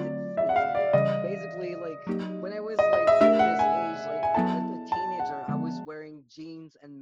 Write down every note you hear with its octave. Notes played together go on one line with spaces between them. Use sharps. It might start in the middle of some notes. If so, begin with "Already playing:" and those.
Already playing: D3 F#3 A3 C4 F4 D5
E5
F#5
F5
D5
C#3 E3 G3 D#5
F#3 A#3 D#4 G4
D#5
D#5
E5
A3 D4 G4 A#4 E5
F#5
G#5
G#5
F#3 B3 E4 A4 A5
A5
F#5
D3 F3 G#3 B3